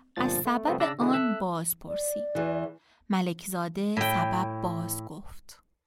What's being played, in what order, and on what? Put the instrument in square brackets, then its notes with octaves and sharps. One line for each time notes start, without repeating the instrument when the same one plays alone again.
[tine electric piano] G1 G2 A#2 F3 A6
A3
C3 F3 G3 A3 B3 C4
C#3 D4 D5 E6 A#6
B2 D3 E3 G#3
A4 E5 E6 F#6
[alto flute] D5
[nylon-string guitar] E2 E3
[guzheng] A2 G5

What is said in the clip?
از سبب آن باز پرسید. ملکزاده سبب باز گفت.